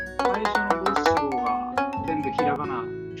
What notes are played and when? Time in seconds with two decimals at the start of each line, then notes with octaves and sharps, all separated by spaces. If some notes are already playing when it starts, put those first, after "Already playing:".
Already playing: G#6
0.19 C#4
0.25 B3
0.34 A3
0.45 G#3
0.55 F#3 F#6
0.70 E3
0.86 C#3 E6
0.96 D3
1.06 E3
1.17 D4
1.32 F#5
1.47 F#5
1.78 C#4 G#5
1.93 A5
2.08 G#5
2.24 G#5
2.38 B3 F#5